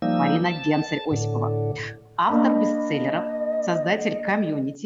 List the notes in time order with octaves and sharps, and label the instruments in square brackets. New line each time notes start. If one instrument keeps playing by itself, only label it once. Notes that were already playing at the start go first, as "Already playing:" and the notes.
[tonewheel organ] F3 G3 A#3 D#4 E6
A5
A2 D3
[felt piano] A#3 D4 B5 [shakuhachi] D#5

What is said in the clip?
Марина Генцель-Осипова, автор бестселлеров, создатель комьюнити